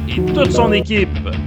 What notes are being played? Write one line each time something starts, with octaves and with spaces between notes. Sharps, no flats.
F3 D#4 F#4
D4 F4
G#3 B4 D#5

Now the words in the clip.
et toute son équipe.